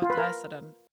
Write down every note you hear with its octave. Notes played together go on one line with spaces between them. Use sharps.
F4
B4
A#4